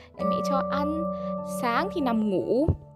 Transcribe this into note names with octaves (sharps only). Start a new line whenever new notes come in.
F#3 C#5 D5 D6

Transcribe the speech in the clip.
để mẹ cho ăn. Sáng thì nằm ngủ,